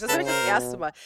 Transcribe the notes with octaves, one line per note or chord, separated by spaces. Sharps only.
C#3 A4 B4
A#4 C5
B2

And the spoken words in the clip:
Das höre ich das erste Mal.